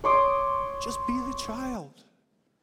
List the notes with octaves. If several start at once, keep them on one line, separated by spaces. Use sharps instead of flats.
C#5 C6 D6 D#6